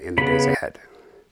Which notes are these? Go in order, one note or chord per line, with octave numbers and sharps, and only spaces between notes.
C#3 B3 B5